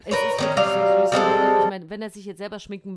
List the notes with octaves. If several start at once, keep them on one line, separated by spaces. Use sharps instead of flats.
A#4 B4 C#5
D#3 B3 C#4
F#3 G3 F5
G3 G#3 C4 A4